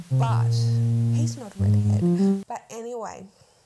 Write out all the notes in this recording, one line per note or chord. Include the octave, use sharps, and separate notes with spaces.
C3
A#2
G2
G#2
G#2
F3
G3